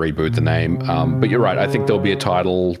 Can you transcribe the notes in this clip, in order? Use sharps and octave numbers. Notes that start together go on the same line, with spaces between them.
A#2
C3
C#3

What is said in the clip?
reboot the name. Um, but you're right. I think there'll be a title.